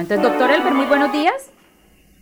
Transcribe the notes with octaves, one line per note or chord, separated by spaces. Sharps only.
D4 D#4 F4 F#4 A4 D#5
F#4 A4 G#5 B5 E6
B3 C4 D5 F#5
D5 D#5 F5 C6 C#6
G#4 C#5
G4 G#4 D#6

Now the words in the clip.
Entonces, doctor Elber, muy buenos días.